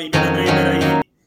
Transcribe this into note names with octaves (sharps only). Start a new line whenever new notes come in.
F2 D#3 F#3 C#4
F2 D#3 F#3 C#4
D#3 F#3 A#3